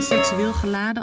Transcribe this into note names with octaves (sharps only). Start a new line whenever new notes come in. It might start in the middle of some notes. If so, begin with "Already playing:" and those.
Already playing: C#4
C#5
F#2